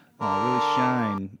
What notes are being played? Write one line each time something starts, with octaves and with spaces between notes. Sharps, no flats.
D3 A#4